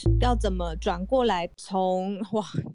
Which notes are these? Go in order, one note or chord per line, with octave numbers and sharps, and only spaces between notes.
A1